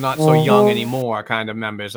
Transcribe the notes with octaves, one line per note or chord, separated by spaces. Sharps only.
D#3
G#3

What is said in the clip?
not so young anymore kind of members.